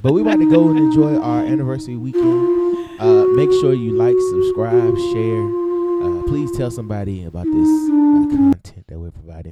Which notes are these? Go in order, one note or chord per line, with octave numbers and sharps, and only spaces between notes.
D#4
F4
E4
F4
F#4
F#4
F#4
F4
E4
D#4
D4
D4
C#4